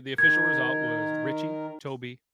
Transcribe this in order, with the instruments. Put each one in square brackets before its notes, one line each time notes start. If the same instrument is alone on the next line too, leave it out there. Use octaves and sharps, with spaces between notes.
[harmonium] D#3 A#4 [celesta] G#6